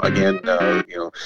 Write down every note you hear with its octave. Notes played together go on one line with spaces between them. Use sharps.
G#2 D3 F#3 G3 C4
D#5
A#3
F#3 C#4 D#4 F#4 G4